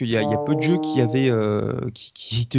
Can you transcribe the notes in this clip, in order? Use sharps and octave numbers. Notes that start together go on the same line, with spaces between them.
D3
D#3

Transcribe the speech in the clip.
Il y a, il y a peu de jeux qui avaient euh, qui, qui te